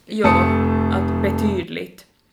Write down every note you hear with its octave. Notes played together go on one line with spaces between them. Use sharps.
F1 A3 A5 D#6 C#7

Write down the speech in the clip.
Jo, att betydligt.